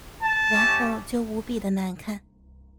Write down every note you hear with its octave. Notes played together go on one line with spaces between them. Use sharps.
A5
A3 C#4 G4